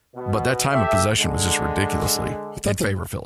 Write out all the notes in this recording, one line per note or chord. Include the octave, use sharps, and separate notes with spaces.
B2
G4 A4 E5
D3 G#3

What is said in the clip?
but that time of possession was just ridiculously in favor of Philly.